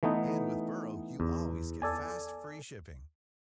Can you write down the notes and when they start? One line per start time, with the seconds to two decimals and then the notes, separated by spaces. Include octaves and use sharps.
0.03 E3 A3 B3 D#4
1.20 E2
1.82 A4 D5 G#5